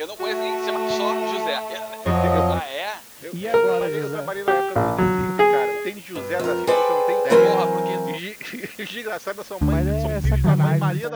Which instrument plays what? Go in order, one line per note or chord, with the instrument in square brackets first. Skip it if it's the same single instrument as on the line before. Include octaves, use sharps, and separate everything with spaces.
[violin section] A3 [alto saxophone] F#4
[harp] F2 [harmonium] F3 F#3 D#5 [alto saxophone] C#5
[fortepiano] A#4
G4
A#1
F#3
G#4
[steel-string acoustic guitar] G2
F2 A#4
G#4 A4 B4 C5 D5 G5
E3 F#3 C4 A#4 C5 G#5
[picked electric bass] D2 D3
C2
D3 D#3 F#3